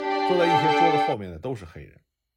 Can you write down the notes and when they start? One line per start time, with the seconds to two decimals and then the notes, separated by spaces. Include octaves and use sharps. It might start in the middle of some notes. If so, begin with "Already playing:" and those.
Already playing: D4 G4
0.09 D5
0.39 D4 A4 G5
0.68 G5